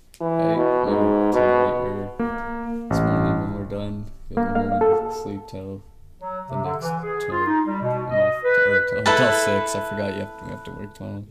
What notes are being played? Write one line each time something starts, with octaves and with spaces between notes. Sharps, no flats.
E3
B2
G#2
B2
A#3
A1
A#3
F5
A4
F#3
C3
D3
E3
G#4
F4
D#4
G3
B2
D#5
B4
E4 A4 B4 A5